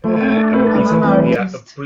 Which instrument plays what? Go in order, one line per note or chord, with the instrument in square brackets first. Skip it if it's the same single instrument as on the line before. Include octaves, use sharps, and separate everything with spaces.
[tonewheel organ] F3 [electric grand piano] A3
[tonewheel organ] C4
[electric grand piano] A3
[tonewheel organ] D4
[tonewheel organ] C4 [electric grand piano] B4
[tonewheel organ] D4
[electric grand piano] B4
[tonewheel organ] E3
[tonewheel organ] E3 [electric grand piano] C4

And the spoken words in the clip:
É, é o meu I'm pincel. an E a- artist.